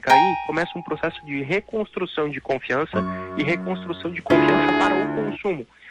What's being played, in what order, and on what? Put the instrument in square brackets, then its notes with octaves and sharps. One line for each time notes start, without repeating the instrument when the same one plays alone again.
[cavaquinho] G5 G#5 A#5
[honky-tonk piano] F#2 C#6
[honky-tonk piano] D2 [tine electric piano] D4 [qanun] E4 F4 B4 [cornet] G#4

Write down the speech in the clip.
cair, começa um processo de reconstrução de confiança e reconstrução de confiança para o consumo.